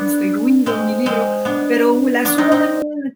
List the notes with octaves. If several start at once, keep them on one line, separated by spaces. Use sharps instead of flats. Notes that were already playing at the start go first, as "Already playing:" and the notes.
Already playing: B3 D4
G#3 C4
G#3 C4
B3 D4
B3 D4
C4 D#4
C4 D#4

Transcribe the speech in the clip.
distribuido mi libro, pero la subo también